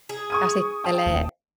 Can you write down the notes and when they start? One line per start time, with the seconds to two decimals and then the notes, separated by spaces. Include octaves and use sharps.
0.09 G#4
0.30 C#6 D#6 D#7
0.84 G5 A5 D#6
1.06 D#1 D#2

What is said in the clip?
käsittelee